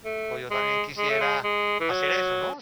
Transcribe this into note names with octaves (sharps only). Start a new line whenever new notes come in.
A3
G#3
G#3
A3
G#3
G#3
E3
F#3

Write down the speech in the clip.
o yo también quisiera hacer eso, ¿no?